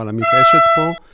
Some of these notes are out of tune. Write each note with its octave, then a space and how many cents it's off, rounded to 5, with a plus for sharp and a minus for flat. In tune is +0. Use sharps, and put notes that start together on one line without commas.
E5 +20